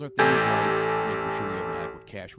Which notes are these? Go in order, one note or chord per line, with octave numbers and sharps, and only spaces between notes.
A1 G4 A4 G#5 G6 G#6